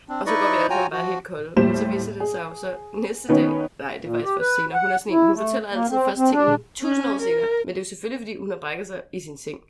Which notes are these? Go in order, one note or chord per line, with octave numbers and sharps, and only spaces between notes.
C4 D4
D#4 E4 B4 D5 D#5 C#6
F4 F#4 C#5 G5 G#5 A#5
F3 F#4
D#2 A2 G3 C5 E7
G#4
D#3 B3 C#4 D#4
A#2
G4
B4
F#5
E4
A3
A#3
C4
C4
D4
C#4
A#4